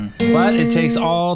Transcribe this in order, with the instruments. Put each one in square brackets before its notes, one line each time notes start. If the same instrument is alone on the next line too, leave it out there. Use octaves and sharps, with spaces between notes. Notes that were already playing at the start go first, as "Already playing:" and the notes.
[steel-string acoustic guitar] A#3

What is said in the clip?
But it takes all